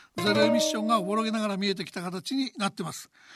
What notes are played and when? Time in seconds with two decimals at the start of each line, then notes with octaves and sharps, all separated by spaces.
0.18 F4
0.26 D#4
0.35 D4
0.42 D#4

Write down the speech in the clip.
ゼロエミッションがおぼろげながら見えてきた形になってます。